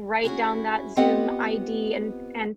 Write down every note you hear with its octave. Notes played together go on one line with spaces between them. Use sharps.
C#4 E4 F#4 G#4
B3 C4 F4 G4 D#5 F#5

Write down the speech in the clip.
write down that zoom id and and